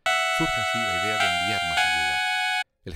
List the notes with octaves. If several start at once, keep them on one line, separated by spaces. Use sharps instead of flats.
E5 F#5
F5 G5
F#5 G#5